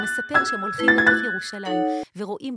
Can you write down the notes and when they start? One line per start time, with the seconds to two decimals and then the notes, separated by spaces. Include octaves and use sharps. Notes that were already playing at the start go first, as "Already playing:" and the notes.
Already playing: F#6 A6
0.34 E6 G#6
0.78 A3 E4 B4
0.88 A6
0.98 G#6
1.07 F#6 A6
1.65 D#4 A4 C#5 F#5